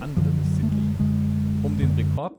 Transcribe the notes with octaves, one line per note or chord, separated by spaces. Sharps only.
F#2 D3 F3
F#3
A3
G#3
F#2 D3 G#3
F#2 D3